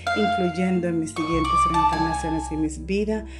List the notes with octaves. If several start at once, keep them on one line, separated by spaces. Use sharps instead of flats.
F5
C#6
D5
A5
G#5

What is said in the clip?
incluyendo en mis siguientes reencarnaciones y mis vidas.